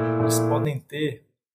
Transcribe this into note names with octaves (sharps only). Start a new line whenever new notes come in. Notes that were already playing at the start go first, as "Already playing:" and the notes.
Already playing: A#2 A3 E4
A#2 A3 E4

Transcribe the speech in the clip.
eles podem ter